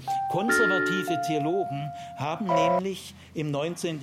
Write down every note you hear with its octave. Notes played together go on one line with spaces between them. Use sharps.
G5
D4 F#4 A4 F6 A6 A#6
F5
C5 C#5 E5 F5 B5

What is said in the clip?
Konservative Theologen haben nämlich im 19.